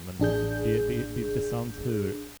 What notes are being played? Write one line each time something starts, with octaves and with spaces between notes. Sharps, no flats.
A1 D4 G#4 G6